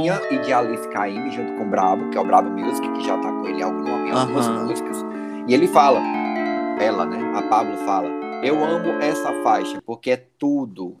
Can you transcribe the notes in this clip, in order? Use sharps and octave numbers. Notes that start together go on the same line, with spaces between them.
F#4 A4 E5
D#5
D4 D5
D#5
F#4 A4
A#3
D4 G4
A#3 F#5
D4 G4
A#3
D4 G4
A#3
D4 G4
A#3
C#4 E4 G#4
A#3
C#4 E4 G#4
A3
D4 F#4 A4
A3
D4 F#4 A4 G#5
A#3 A5
D#4 F#4 A4
A#3
D#4 F#4 A4
A3
D4 G4
A3
D4 G4
A3 A#5
A5
D4 F4 G#5
G5
A3 F#5
F5
D4 F4 E5
F5
A#3
D#4 F#4 A4
A#3
D#4 F#4 A4
D4 F5
F#4 A4 F5
D4
F#4 A4
A3 F#5
F5
D4 F4 A4 D5
C#5
A3 C5
D4 F4 A4 C#5
D4 C#5
F4 G#4
D4